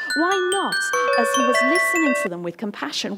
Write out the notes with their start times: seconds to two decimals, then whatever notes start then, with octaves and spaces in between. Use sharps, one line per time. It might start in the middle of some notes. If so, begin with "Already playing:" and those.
Already playing: A6
0.10 F#6
0.32 D6
0.52 G7
0.72 G6
0.93 B4 C#6
1.08 C#5
1.13 A6
1.23 C#5
1.34 C#6
1.40 D5
1.54 E5 B6
1.75 B6
1.96 E7
2.06 D5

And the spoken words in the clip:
Why not as he was listening to them with compassion?